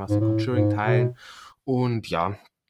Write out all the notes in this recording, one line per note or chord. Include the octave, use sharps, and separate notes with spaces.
G#2
A2
G#2
B2